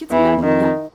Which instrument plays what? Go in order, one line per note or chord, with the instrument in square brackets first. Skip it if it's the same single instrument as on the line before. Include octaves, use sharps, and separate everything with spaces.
[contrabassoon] E2 [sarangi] E3
[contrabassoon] E2
[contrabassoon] F2 [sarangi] D#3